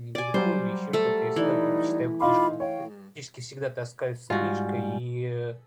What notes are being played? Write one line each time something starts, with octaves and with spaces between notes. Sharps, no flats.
D5 G#5
F#3 G3 C5
A3 A4
E3 D#4 D5
D#4 F4 F5 B5 C6 D6
C#5 F5 G5
G#2 G3 F4 F#4